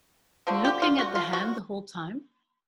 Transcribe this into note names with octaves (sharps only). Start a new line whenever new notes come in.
D3 F3 A3 D4
G4
F4
F#4
F4
F#4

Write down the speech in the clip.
looking at the hand the whole time.